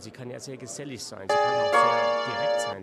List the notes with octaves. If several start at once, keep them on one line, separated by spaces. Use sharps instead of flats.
G#4 D5
A#3 C#5 F5